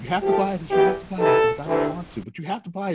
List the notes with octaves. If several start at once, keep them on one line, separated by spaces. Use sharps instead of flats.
G#2 F3 A3 G4
G#2 E3 G3 B3 G4
C3 E3 G3 C4 D#4 A4
D2 C3 E3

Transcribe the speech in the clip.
You have to buy this, you have to buy this. I'm like, I don't want to, but you have to buy it.